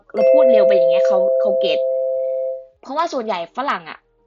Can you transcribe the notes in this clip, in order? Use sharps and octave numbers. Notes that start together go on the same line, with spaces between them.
C5 E5